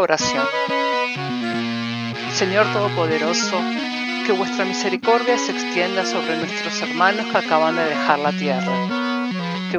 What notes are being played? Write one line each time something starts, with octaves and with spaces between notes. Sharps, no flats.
B3 B4 D#5
A#4 C#5
C#4
B4 D#5
C#4 B4 D#5
B3
C#3 F#4
B2
A#2 F4
A#2
A#2 G#4
F#4
B2 G#4
A#2
B2 F#4 A#4
F#4
G#4
A#3
A#3
G#3 A#4
G#4
A#3 F#4
C#4 D#4
B3
D#4
F4
F#4
F4
A#4
G#4
B3 F#4 A#4
C#4 G#4 B4
B3 G#4
A#3
F4
F#4
F4
F#3
G#3 G#4
G#4
B3
A#3 F#4 A#4
F4
F#4
A#3
B3 G#4
F#4 A#4
A#3 D#5
B3 C#5 F5
F#3
F#3
F5
B4 D#5
B3 A#4 C#5
F#3
C#5
F3 G#4 B4
F#3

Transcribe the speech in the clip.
oración. Señor Todopoderoso, que vuestra misericordia se extienda sobre nuestros hermanos que acaban de dejar la tierra. Que